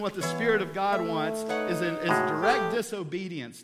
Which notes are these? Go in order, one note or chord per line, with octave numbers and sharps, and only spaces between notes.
E3 B3 C#5
A3 E5
D#4 B4 C#5 F#5
A2 G#3 F#4
G4 A4